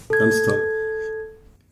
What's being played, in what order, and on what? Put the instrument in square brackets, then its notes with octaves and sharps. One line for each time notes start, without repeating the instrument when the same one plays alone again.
[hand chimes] A4 G#6